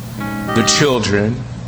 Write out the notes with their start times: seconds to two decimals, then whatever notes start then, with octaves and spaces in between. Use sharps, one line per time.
0.18 G#2 C#4
0.48 G4 D#5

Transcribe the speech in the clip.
the children,